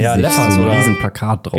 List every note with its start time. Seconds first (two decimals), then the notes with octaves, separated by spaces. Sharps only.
0.25 D4
0.69 G4